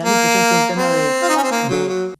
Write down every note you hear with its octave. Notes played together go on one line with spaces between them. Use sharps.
A#3
C4
F4
D#4
C#4
C4
A#3
F#3
F#3